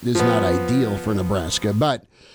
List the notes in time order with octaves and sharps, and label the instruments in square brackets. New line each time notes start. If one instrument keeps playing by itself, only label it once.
[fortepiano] F3 B3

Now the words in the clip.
is not ideal for Nebraska, but